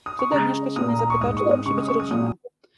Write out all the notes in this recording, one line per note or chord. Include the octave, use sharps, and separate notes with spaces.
D#6
C#6
C#3 G#3 A#5
A#3 D#6
A#2
A#5
A#5
C#6
G#2 G#3 D#6
C#6
D#6
C#3 G#3 C#6
D#6
C#6
D#6
A#2 F#3 A#3 D#6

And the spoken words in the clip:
Wtedy Agnieszka się mnie zapytała, czy to musi być rodzina.